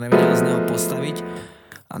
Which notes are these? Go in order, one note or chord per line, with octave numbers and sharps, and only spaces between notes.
F3 F#3 G#3 A3 B3